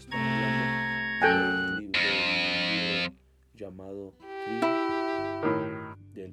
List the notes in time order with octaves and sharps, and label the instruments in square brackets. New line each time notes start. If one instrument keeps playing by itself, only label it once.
[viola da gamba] C3 A3 [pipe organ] A#5 C#6 G#6
[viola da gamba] F#2 [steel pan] A4 G5 G#5 [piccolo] F#6
[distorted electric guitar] F2
[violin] G4
[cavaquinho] E4
[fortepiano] A2 D#3